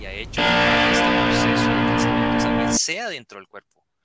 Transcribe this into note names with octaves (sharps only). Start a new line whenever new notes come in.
A#3 D4